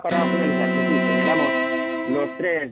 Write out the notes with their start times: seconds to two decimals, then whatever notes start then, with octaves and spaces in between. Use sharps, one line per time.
0.11 F#3 B3 C4 E4 E5
1.25 E4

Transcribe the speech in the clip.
para finalizar, Jesús, señalamos los tres